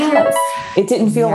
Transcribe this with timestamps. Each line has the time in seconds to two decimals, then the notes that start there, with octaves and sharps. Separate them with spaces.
0.15 E5
0.26 C#5
0.36 B5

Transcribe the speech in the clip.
yes. It didn't feel Yeah.